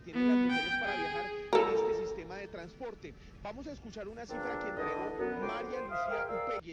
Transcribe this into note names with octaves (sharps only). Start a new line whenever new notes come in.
B3
G5
G#4
A4 A#4
E2 A#2 C4 D4
G2 D3 E3 D4 D#5
F#2 B3
F2 D3 F#3 G5 C6 D6
C5
E5 F5 D#6 F6
G#4 A#4 G5 F6
A#4 D5 F5 E6